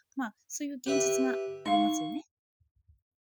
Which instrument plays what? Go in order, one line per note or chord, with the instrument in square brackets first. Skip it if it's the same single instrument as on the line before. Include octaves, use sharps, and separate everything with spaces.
[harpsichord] G4 B4 E5
[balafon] D#4 F5 [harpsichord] C#6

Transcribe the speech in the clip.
まあそういう現実がありますよね。